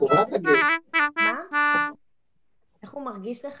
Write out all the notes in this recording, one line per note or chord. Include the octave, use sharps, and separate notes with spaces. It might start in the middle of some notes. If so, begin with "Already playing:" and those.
E5
F#4
E4
D4
E4
E4
D4
E4
D4